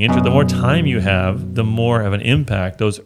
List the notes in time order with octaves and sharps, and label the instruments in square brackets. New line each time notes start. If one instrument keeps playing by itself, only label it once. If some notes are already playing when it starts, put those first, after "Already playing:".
[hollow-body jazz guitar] F#2 B2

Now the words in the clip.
interest, the more time you have, the more of an impact those